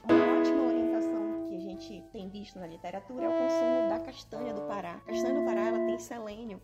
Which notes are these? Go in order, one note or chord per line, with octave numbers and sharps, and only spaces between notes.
G#3 B3 E4
E4
D3
A#3 F4 E5